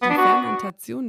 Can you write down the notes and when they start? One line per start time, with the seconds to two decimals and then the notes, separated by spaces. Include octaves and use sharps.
0.02 B3
0.10 D4
0.18 F#4